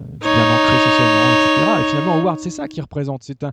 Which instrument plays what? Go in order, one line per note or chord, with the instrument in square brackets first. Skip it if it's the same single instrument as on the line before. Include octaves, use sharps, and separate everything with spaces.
[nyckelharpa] D#4 C#5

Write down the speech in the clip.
du bien ancré socialement, etc. Et finalement, Howard, c'est ça qui représente.